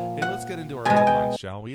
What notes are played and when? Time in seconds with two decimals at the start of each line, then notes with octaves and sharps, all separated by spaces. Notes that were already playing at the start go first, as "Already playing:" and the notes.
Already playing: A#2 F3
0.22 F#5
0.85 B2 G#3 G#5
0.96 G#5
1.07 G5